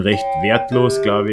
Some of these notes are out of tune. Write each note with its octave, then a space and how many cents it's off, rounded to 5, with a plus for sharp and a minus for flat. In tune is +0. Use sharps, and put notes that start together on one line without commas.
C#5 +0 G5 +0
G4 +20 E5 -40